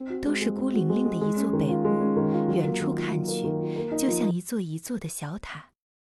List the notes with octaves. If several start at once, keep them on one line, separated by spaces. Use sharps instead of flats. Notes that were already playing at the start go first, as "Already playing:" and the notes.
Already playing: C4
F#4
G#3
G#3
C4
F#4
G#3
G#3
G#3
C#4
D#3
F4
G#3
C#4
D#3
F4
F#3
A#3
D#3
F4
F#3
A#3
D#3
F4
A#3
D#4
F3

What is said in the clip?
都是孤零零的一座北屋，远处看去就像一座一座的小塔。